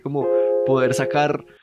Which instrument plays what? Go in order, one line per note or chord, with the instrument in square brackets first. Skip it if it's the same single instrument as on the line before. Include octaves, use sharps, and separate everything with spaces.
[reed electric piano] F4 G#4 C5